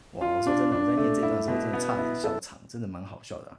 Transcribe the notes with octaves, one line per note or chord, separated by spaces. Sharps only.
F4
D4
D4
A3
E4
B2
B3
E4
A4